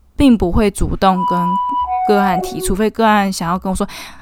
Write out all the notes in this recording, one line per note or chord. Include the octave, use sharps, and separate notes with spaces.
B5
F#5
F#4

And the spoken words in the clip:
并不会主动跟。个案提，除非个案想要跟我说，